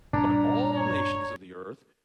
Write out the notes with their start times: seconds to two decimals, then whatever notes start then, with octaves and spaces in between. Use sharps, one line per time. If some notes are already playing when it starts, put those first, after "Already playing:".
0.13 G2 A#2 D4 A#5
0.74 C#5